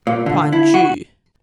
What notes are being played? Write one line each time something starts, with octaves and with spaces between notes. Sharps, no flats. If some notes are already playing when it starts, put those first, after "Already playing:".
A#2
D3
E4
F#4